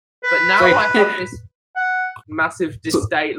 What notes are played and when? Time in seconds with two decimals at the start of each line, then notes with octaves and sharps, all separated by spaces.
0.24 B4
1.77 F#5